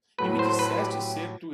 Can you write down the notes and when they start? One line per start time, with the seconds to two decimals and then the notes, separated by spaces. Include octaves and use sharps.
0.18 A2 F#3 A3 B4
0.39 C5
0.59 B4
0.79 G4